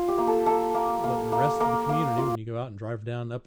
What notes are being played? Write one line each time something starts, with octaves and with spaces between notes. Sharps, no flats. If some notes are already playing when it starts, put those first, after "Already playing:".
Already playing: F4
G4
A#3
A4
A#3 A4
A#3
A#3
A#3
A#3 A#4
A#3
F4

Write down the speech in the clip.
But in the rest of the community, when you go out and drive down up